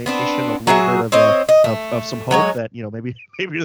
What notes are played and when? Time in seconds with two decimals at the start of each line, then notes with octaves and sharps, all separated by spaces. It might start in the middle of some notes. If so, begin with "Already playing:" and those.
0.06 B3 C4 D4
0.67 F#3 F#4 G#4 E5
1.12 C4 C5 C#5 D#5
1.49 D#5
1.64 A3
2.31 F#3 G#3 C#5